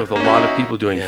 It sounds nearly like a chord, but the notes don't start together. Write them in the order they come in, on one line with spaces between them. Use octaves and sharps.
A#3 C#4 F#4 E4 D#4